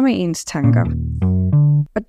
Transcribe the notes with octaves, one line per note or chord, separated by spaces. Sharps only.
A#2
D#1
F#2
D3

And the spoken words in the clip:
med ens tanker. Og